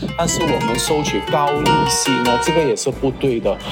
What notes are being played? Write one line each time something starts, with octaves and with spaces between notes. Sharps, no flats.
C4
E4
B4
G#4 A#4
A#4
F4
A#4
G#4 A4
G#4
F#4
D4
F#4 A#4
F#4
F#4 A#4
F#4 A#4
D#4 A#4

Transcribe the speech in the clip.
但是我们收取高利息呢，这个也是不对的。